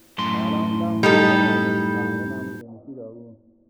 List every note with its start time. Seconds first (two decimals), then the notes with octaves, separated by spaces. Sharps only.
0.18 F#2 A2 C6
1.03 G3 D#4 A4